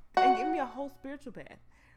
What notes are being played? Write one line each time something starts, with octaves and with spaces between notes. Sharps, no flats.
F#4